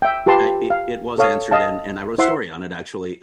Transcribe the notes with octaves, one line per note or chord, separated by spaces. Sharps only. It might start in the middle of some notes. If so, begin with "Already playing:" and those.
E5 G5
F4 G4 B4 A5 C6
F5
A4 C#5 F5 D#6
D#5 F5 A5
E4 C5 E5 F#5 C6